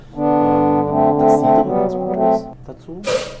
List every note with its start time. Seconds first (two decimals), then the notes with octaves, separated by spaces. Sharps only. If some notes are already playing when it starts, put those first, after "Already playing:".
0.14 D3 B3 D4
0.84 D4
0.90 A3 C4
1.14 A3 C4
1.39 A3 C4
1.64 F#3 G3 B3
1.89 B3
1.96 C4
2.03 G3 B3
2.13 A3 C4